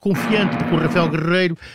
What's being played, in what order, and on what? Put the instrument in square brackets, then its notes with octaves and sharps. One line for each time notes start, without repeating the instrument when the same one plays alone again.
[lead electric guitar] E2 A#2